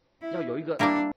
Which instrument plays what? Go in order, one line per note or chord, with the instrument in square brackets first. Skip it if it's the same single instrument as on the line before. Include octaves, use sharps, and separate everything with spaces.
[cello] E4
[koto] G3 A#3 E4 A#4 D5 [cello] D4